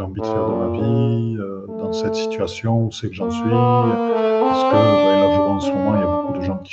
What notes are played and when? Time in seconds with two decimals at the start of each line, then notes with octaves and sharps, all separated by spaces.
0.18 A2
0.48 A#2
0.78 C#3
1.69 A3
3.21 A#3
3.51 B3
3.81 A#3
4.12 A3
4.42 C4
4.71 D4
5.63 C#4
5.93 D4
6.24 C#4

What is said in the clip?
envie de faire de ma vie euh, dans cette situation? Où c'est que j'en suis? Est-ce que, ben là, je vois en ce moment, il y a beaucoup de gens qui